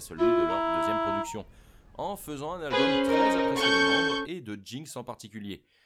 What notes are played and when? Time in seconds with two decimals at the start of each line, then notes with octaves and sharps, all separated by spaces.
0.18 E4 F4
0.49 A#5
2.71 C#4 G#4 B4 C5
3.06 D#4 A#4
3.57 C#4 A4 C#6 G6